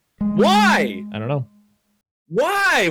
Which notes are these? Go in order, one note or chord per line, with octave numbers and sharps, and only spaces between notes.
G#3